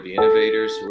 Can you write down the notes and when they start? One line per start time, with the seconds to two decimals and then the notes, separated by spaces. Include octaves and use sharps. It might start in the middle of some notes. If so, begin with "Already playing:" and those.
0.18 A4